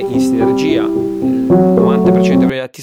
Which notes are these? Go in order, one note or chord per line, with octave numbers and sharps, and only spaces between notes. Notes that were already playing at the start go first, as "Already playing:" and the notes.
Already playing: G3
C4
G3
E4
G3
C4
F#3
A3
F#3
C4